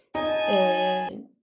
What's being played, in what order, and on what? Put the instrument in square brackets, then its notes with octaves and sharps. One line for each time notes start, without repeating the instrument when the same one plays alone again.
[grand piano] D#4 [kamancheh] G#5 A5